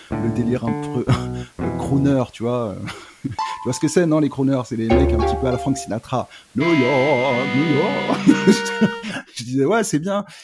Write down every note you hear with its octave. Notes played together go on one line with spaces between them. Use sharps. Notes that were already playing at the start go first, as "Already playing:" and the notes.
C#2 A2 D3
D3
B1 B2
F2 B2 E3
A5 B5 C6
D2 F4 C#5 G5 C#7
G4 F5 G5 G#5 C#6
F5
C#2 D#4 E4 G#5 C7
G3 B3
A#4 F#6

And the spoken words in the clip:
le délire un peu crooner, tu vois? tu vois ce que c'est, non, les crooners, c'est les mecs un petit peu à la Frank Sinatra, New York, New York. je disais, ouais, c'est bien.